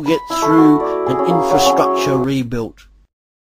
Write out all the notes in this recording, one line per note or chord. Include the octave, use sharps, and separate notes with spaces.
B5
E4
A3
F#4
D5
G#4
C#4
A#3
F#3
C#4
C5